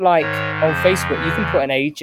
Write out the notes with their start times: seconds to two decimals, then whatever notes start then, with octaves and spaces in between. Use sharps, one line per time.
0.19 G#2 D#3 C#5
0.66 F2 C#3 F3 C5
1.11 E2 C#3 E3 B4